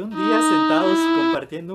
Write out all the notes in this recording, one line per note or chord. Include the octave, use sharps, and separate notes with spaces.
D#4
E4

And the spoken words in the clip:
un día sentados compartiendo